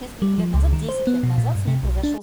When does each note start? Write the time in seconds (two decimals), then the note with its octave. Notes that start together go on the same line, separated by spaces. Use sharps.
0.22 G3
0.38 F3
0.54 C#2
0.73 D#3
0.89 C5
1.07 B3
1.23 B2
1.38 A#2
1.55 G2
1.67 C3
1.83 B1
2.03 D4